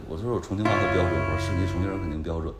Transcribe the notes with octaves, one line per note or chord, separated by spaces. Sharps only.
F#2 C#3 E4 F4 C#5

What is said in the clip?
我说我重庆话特标准。我说是你重庆人肯定标准。